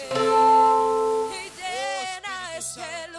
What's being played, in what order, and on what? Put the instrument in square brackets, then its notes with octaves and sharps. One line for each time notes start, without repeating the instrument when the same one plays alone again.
[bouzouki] C4 A4